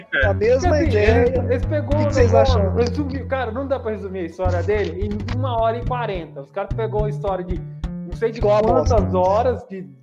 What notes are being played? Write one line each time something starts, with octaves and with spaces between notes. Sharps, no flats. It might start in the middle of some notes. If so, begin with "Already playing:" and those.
F#2
F2
F2
F#2
F2
F2
F#2
G#2
G#2
F2
F#2
F2
F#2
F2
F#2
F2
F#2
G#2
A2
F3
D3
D3
B2
D3
F3
C#3
D3
F3
D3
B2
G#2
A2
F2
F#2
F2